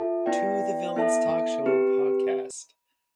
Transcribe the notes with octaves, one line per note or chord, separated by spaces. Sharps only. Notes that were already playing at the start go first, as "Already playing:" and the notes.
Already playing: F4 A4 E5 A5
B3 E4 B4 D5 G5
B3 E4 A4 E5 A5
C4 G4 B4